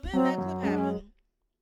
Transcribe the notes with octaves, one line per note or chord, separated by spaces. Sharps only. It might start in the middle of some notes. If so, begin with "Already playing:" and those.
F#3 C4
F#2
G#3 C#4
D4
C#4